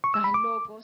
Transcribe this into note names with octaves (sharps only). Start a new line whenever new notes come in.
C#6
E6
B5
D6